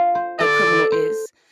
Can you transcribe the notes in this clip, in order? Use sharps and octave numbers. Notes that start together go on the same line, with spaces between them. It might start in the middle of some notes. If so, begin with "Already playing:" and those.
Already playing: F4
C5
A4 D5
A4
C5